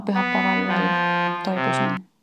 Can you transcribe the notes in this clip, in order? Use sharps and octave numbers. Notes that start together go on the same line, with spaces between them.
B3
F3
C3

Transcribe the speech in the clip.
pühapäeval veel toibusin